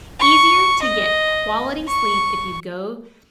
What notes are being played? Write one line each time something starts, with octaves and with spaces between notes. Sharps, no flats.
C#6
D#5
C#6